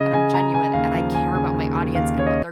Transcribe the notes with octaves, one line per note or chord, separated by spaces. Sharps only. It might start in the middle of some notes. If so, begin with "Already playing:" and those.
Already playing: C#3 D#5
C#3 G#5
C#3 A#5
C#3 G#5
D#2 F5
F3 F5
D#2 G#5
C#3 G#5
D#2
D#2
D#2 F5
C#3 C#5
D#5